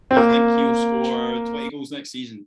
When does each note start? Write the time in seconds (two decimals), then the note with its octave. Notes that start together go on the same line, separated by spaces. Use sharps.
0.11 C4
0.17 A#3